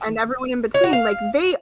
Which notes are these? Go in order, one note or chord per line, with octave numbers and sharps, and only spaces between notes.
C#5
F#4
F5